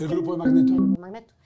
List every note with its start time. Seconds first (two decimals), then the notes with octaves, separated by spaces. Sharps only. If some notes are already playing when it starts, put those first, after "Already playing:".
0.12 E4
0.45 C4
0.78 G3